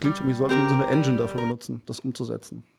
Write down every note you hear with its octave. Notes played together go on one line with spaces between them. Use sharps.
G3
C4 G4 A#4
G3
A#4